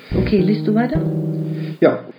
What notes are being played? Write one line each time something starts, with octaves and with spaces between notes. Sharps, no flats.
A#1 D#2 B2 G3
D#3
D#3 E3 F#3 G3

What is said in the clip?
Okay, liest du weiter? Ja,